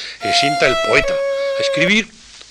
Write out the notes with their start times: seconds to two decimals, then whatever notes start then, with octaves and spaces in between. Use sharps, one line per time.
0.23 F5
0.65 E5
1.08 C#5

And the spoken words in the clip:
se sienta el poeta a escribir